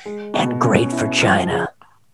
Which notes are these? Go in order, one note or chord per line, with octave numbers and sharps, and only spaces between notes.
G#3
B2
C#4
E4
F3
C#3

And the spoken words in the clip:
and great for China.